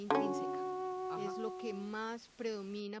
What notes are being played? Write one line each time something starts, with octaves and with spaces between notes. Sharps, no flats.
D3 C#4 F#4